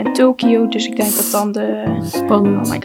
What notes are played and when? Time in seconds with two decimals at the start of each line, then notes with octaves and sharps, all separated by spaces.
0.05 B3 C4 D#4 C5 D5 A#5
0.42 A#3 C4 E4 C5
1.86 B1 G2 E3
2.13 G2 C#4 F4 C5 D#5 G#5
2.44 A2 D#3 B3 D4 D#4